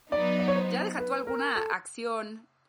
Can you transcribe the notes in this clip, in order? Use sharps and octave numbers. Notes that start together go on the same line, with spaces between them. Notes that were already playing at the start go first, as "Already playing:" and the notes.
F#3 B3 D#4 D5
D5
C#5
C5
B4
A#4
A4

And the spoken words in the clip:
ya deja tú alguna acción